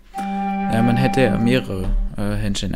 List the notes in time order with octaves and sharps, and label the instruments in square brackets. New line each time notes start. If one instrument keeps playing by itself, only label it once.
[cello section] G3 [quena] G5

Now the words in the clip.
Ja, man hätte ja mehrere äh, Händchen.